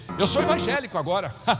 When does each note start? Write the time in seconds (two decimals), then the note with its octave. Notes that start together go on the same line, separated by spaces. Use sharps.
0.09 F2
0.24 F#1
0.39 F2 F4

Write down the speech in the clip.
Eu sou evangélico agora,